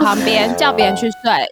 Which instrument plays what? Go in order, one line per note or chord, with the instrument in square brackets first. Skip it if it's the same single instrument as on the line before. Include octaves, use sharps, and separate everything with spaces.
[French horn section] F2
[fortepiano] F#5